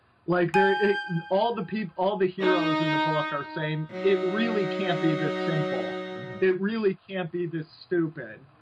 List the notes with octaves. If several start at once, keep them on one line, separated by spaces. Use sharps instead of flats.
G#5 G6
D#4
F#3 D#4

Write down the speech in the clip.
Like there, it, all the people, all the heroes in the book are saying it really can't be this simple. Mm-hmm. It really can't be this stupid.